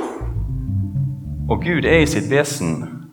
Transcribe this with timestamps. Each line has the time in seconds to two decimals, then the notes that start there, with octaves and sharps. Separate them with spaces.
0.21 A#1
0.34 G#1
0.48 C3
0.67 G2
0.83 D4
0.95 C#3
1.07 D4
1.25 D2
1.39 D2
1.61 F3
1.85 D1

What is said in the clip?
Og Gud er i sitt vesen